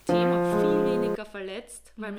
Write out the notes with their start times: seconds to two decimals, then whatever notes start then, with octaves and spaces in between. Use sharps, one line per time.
0.09 F3
0.52 G#3